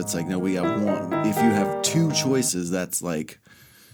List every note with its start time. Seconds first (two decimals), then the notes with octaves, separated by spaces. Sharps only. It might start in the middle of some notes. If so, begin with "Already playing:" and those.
Already playing: G#2
0.13 D#3
0.38 A#3
0.63 G3 E4
0.87 G#2 D#4
1.11 D#3 E4
1.36 A#3 G4
1.61 G3
1.86 G#2
2.10 D#3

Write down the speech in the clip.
It's like no, we have one. If you have two choices, that's like,